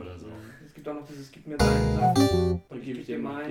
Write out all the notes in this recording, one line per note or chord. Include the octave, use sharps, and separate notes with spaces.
C#2 B2 D3 G#3 A#3 B4
B2 F3 F#5
G#2 C#4 G4 D5
F2 F3 F#4